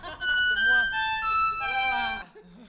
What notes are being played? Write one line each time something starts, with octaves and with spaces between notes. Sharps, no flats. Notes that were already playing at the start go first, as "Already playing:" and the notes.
F#6
G6
A5
E6
G5